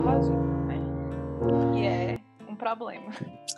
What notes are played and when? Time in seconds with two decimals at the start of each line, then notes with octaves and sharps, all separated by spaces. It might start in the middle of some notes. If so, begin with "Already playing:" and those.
Already playing: D#2 C#3 E3 A#3
1.40 A#2 A#3 C#4